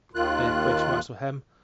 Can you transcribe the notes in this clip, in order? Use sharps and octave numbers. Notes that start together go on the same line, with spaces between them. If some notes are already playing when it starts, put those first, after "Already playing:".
D#2 D#3 F4 F#6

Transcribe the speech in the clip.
uh, question marks with him.